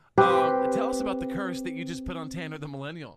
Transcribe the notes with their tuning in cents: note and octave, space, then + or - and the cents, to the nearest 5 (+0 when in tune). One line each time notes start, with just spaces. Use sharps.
C4 +0 G4 +0 B4 +0